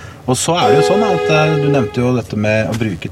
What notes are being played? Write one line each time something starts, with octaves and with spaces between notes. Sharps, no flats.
B3 G#4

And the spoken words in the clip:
Og så er det jo sånn at eh, Du nevnte jo dette med å bruke